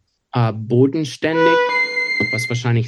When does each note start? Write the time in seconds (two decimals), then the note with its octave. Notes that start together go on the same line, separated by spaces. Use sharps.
1.35 B4
1.73 C7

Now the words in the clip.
Uh, bodenständig, was wahrscheinlich